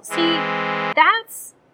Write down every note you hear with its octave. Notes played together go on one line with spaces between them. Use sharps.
E3 G#3 C4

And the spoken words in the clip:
See, that's